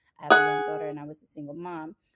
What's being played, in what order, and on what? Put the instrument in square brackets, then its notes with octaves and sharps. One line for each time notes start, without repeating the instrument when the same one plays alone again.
[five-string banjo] G#4 F#5